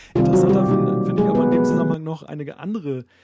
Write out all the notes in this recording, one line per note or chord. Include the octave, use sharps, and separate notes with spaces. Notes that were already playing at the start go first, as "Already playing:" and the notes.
C3 D#3 G3 C4 F4
F#3 F#4
G3 G4
B2 F#3 A#3 D#4
D#3 F#3 G#3 A#3 G#4
B3 B4
B3 B4
D#3 F#3 A3